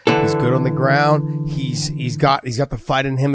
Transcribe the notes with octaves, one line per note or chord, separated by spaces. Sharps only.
D3 E3 A4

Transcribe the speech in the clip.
He's good on the ground. He's he's got he's got the fight in him.